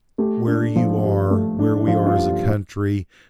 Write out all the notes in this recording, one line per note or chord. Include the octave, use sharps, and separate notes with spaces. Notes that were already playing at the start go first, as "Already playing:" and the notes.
A3 G4
D4
F3
G2
A3
D4
F3 F4
G4
F4
G2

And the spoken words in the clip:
where you are, where we are as a country,